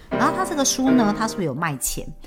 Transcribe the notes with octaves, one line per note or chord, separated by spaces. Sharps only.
C3 G3 A#3
C3 D#3 A#3 D#4